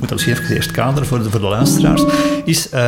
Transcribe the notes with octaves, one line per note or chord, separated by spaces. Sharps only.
G#2 E3 G#6
D3 D#3 F3 G3 C#4 D#4
C#4 D4 D5 C#6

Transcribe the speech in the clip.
dat misschien even eerst kaderen voor de, voor de luisteraars, is